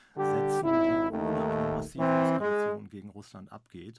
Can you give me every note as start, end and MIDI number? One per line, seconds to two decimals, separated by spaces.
0.17 0.62 50
0.17 0.62 55
0.17 0.62 67
0.62 1.06 32
0.62 1.06 64
1.10 1.83 39
1.10 1.83 51
1.10 1.83 57
1.98 2.39 52
1.98 2.39 60
2.40 2.72 56